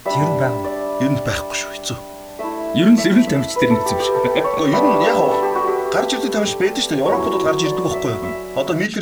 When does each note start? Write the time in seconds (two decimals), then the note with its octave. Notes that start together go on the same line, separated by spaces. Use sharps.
0.05 G3 D4 E5
0.64 D5
2.39 A3 E4 E5
2.98 E5
3.27 E5
3.56 B4
3.70 A4
3.86 G4
4.00 G4
4.15 A4
4.44 C#5
4.72 G3 B3 D4 E5
5.02 E5
5.31 A4
5.43 G4
5.55 F#4
5.67 G4
7.06 F#3 C#4 E4 C#5
7.64 D5
7.93 E5
8.23 E5